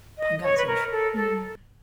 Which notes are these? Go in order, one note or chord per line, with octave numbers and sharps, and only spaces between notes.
D#5
C#5
B4
A#4
A4
A4